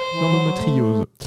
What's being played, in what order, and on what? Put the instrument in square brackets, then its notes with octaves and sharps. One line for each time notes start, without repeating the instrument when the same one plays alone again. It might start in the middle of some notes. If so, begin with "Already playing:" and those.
Already playing: [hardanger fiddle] C5
[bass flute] E3
F#3
F#3
A3